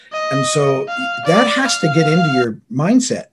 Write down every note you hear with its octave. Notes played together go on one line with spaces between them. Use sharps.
D#5
F5
D5
F5